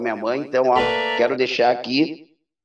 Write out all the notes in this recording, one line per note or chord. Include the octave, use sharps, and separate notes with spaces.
A3 A#3 B4 D5 E5 A#5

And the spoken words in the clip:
minha mãe. Então, ó, quero deixar aqui.